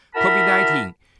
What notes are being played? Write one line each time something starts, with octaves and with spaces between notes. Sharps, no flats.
E4 F#4 A#4 A5 B5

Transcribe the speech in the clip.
，COVID-19